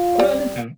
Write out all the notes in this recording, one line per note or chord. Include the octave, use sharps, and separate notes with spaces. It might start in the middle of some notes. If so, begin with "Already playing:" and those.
Already playing: F4
G3